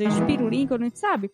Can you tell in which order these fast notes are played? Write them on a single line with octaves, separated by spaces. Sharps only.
G#3 D#3 B2 E3 B3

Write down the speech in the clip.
eu expiro o link, ou não sabe?